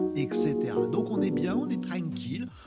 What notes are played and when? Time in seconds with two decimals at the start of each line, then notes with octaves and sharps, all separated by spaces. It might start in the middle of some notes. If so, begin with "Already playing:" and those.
Already playing: F#3 D#4 F#4
0.31 A#3 F4 G#4
0.76 A#2 F#4 A#4
1.17 D4
1.21 F#3 B3
1.67 F#3
2.12 G#2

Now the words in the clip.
etc. Donc on est bien, on est tranquille.